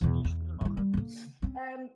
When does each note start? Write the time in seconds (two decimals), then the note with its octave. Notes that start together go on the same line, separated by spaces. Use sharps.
0.01 E2 B2
0.25 E2
0.61 G2 E4
0.77 G3
0.94 D3 A#3
1.42 C4 C#4